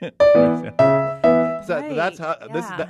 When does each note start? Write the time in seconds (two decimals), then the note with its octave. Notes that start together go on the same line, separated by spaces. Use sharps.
0.20 D5
0.34 E3 B3
0.79 C#3 E5
1.24 E3 B3 E5